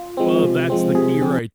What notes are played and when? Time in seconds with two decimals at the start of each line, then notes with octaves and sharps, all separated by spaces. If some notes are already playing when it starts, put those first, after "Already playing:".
Already playing: F4
0.17 F3 G#3 C4
0.43 C3
0.70 F3 G#3 C4
0.95 C3 G#4
1.22 F3 C4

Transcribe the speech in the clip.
Well, that's the key right